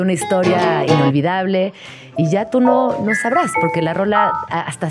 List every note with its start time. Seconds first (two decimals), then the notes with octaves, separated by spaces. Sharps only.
0.21 G#4
0.43 A2 C#3 G3 G#3 C5
0.58 D#3 A3 E4 F#4 G4
0.88 D#3 E3 B3 D#4 B4 C#5
2.16 E5
2.65 C#5 D5 F5 A#5
3.08 G#6 A6 B6 C7
3.33 E6 B6
3.54 E4 B4 A5 C#7
4.14 A5 A#5 D#6 E6 F#6